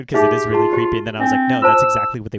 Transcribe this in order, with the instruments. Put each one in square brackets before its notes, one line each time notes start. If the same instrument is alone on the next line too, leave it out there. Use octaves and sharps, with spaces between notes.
[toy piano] D#4 G#4 E5 [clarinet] G4
[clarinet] F4 [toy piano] G#4 A5
[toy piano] F#4 G4
[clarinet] C4 [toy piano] D4
[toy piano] F4 C5 A5 [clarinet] E6